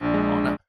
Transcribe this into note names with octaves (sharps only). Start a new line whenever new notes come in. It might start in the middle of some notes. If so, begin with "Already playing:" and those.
Already playing: A#1 D4
G#3